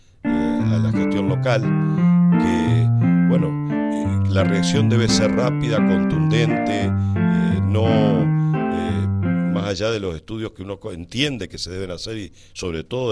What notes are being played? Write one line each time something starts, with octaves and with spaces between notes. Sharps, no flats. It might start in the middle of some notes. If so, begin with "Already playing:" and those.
A#3 D4
A2
G3 D4 A4
C3
D#3 G3
F3
A#3 D#4 A4
A#2
F3 C4
D3
A3 D4
G2
F3 C4 F4
A2
G3 C4 F4 A4
D3
G3 C4 G4
D#3
A#3 D4 F4
G2
F3 A3
G2
D#3 A3 C4 D#4
D#3
A3 C4 G4
G2
F3 C4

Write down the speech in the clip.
eh, a la gestión local, que, bueno, la reacción debe ser rápida, contundente, no más allá de los estudios que uno entiende que se deben hacer y sobre todo